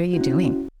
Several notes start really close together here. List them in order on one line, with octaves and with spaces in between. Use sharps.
F#4 E4 C#4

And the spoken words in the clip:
are you doing?